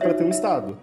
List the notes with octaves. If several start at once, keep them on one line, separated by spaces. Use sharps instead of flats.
D#4 F#4 C#5 E5
E5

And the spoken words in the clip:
para ter um Estado.